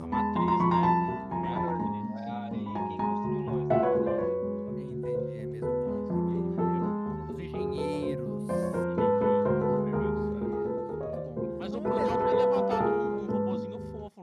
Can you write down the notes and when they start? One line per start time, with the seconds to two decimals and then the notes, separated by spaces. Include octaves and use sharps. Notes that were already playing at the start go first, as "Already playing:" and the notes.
Already playing: E2
0.12 G#3 A5 B5
0.35 F2 A#5 C6
0.48 A#5 C6
0.60 F2 B5 C#6
0.71 A#5 C6
0.83 C2 A5 B5
1.08 C2
1.31 F2 G#5 A#5
1.43 G#5 A#5
1.55 F2 A5 B5
1.68 G#5 A#5
1.79 G#2 G#5 A#5
2.03 G#2
2.27 G#2
2.51 G#2
2.66 B5
2.75 F#2 G#5 A#5
2.99 G#3 G#5 A#5
3.24 D2
3.47 D2
3.70 C#2 E5 F#5
3.83 B4 C#5
3.95 C#2
4.06 C5 D5
4.18 F#2 B4 C#5
4.42 G#3
4.67 D2
4.91 D2
5.03 B4
5.14 D2 A#4 C5
5.38 D2
5.62 E2 A4 B4
5.87 G#3
6.10 F2
6.34 G3
6.58 F2 A4
6.81 G#3
7.06 D#2
7.29 D#2
7.54 F#2 G#4 A#4
7.77 F#2 A4 B4
7.93 C#5
8.01 D2 A#4 C5
8.26 G#3
8.49 F2 C5 D5
8.63 C#5
8.73 F2 A#4 C5
8.97 G#2 A4 B4
9.21 G#2 A4 B4
9.45 D2 A#4 C5
9.61 A4 B4
9.70 G#3
9.93 D#2 G#4 A#4
10.17 G#3
10.41 C#2 G#4 A#4
10.53 G#4 A#4
10.65 C#2 A4 B4
10.77 A4
10.89 D#2 G#4 A#4
11.01 C#5 D#5
11.13 D#2 C5 D5
11.36 C#2 A#4 C5
11.60 G#3
11.85 C2 A4 B4
11.97 A4 B4
12.08 C2 A4 B4
12.20 A4 B4
12.32 G2 A4 B4
12.56 G2
12.71 A4
12.80 C#2 G#4 A#4
13.04 G#3
13.28 G#2 A4 B4
13.52 G#2
13.76 D#2